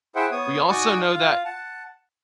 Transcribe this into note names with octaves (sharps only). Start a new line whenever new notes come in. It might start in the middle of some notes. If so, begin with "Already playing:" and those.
E4 G#4 C5 E5 F#5 G5
B3 C#5 D#6
D#4 F#4 D5 G#5 C#6 D#6
F4 F5
F#5 A5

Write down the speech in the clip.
We also know that